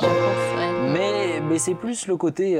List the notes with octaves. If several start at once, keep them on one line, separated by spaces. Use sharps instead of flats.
A#2 C5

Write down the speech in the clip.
je pense. ouais. Mais, mais c'est plus le côté.